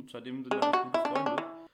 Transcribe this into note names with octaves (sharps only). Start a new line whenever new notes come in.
G#3
D4
F#4
E4
D4
C#4
D4
E3